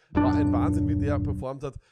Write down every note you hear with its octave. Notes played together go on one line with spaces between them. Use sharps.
D#1 F#2 D4